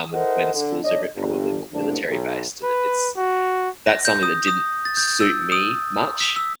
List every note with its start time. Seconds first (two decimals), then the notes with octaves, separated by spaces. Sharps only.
0.13 E4 A4 A#4 C5 D#5 F#5
0.54 D3
0.83 B1 D4 C#5 D#5
1.15 G1 G2
1.72 F#1 C2 A2 D4
2.08 B1
2.63 B4
3.17 F#4
3.87 A#6
4.05 G6
4.23 D#6
4.48 D#6
4.85 A6
4.97 G6
5.21 E6
5.52 D#6
6.20 B6
6.36 E6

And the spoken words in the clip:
um, when schools are a bit probably more military based, and it's that's something that didn't suit me much.